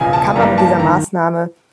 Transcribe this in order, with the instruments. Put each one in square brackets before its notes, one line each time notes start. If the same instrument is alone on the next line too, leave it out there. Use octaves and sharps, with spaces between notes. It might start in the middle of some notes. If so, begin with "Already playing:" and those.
Already playing: [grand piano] E1 E2 C#3 F3 G#5
A5
G2 E3 G3 A#3 A#5
A5
D#3 A#5